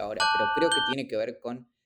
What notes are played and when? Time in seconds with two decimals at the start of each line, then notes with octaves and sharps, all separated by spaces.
0.20 A5 D6 F#6 G6 F#7
0.72 G6 G7